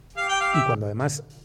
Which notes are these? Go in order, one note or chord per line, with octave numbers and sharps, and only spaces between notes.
G4 F5
G5
F5
E5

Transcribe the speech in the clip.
y cuando además